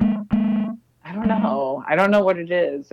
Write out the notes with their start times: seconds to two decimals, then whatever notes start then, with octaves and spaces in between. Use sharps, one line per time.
0.01 G#3 A#3
0.33 G#3 A#3
1.24 G3 A3